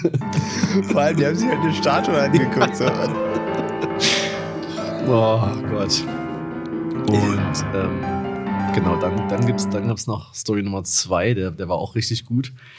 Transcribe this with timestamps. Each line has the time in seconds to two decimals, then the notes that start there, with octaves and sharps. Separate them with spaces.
0.21 G2 A5
0.43 G2
0.65 G2
0.86 G2
1.08 E3
1.30 A3
1.42 A5
1.51 G2 B5
1.73 E3 A5
1.95 A3 G5
2.16 G2 A4
2.38 A3
2.60 A3
2.82 A1 A4
2.98 B4
3.03 A2
3.14 C5
3.25 A1
3.31 A4
3.47 A1 G4
3.63 A4
3.68 A2
3.80 G4
3.90 A1
3.96 G4
4.12 A1 D5
4.34 A1
4.56 E3
4.77 A1 E5
4.99 E3 D5
5.21 A2 E5
5.43 C3
5.64 D2
5.86 E3
6.07 B3 F5
6.29 E3
6.51 B3
6.73 E3
6.95 C3
7.16 B3
7.38 D2
7.59 D2
7.81 C3
8.03 G3 G5
8.24 G3 F5
8.46 G2 A5
8.59 G5
8.67 G3 A5
8.84 B5
8.90 G3
9.01 A5
9.11 G3
9.17 F5
9.33 G3 E5
9.55 G2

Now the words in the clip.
Vor allem, die haben sich halt eine Statue angeguckt. So. Oh Gott. Und ähm, genau, dann, dann, gab es noch Story Nummer zwei, der, der war auch richtig gut.